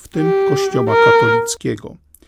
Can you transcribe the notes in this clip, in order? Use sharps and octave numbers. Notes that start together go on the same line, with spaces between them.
G4
A#4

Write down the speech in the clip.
w tym Kościoła katolickiego.